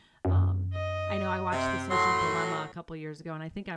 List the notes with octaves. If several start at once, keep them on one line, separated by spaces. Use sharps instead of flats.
F#2
D#5
C3
A2 F#3 C6